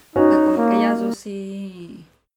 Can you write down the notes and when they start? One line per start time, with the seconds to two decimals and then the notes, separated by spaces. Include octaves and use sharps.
0.16 C#4 D#4 F#4
0.57 A#3